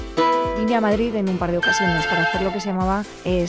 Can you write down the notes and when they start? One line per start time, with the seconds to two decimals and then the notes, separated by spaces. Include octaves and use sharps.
0.17 B3 E4 B4
1.63 A4 F5 G6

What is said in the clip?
vine a Madrid en un par de ocasiones para hacer lo que se llamaba eh,